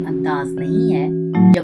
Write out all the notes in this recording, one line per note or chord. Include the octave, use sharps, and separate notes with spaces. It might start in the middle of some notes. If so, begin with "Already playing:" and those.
Already playing: E3 C#4 F#4
E3 C#4 F#4
A2 F#3 A3 E4